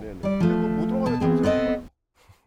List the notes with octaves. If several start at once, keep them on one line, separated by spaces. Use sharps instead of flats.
G3 D5
F3 A3
B2 A5
E3 C4 G#4
B3 C4 A4 D#5